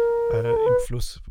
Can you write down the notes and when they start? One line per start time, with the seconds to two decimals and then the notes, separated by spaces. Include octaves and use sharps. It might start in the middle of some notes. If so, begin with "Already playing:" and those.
Already playing: A#4
0.44 A#4
0.56 A4
0.66 B4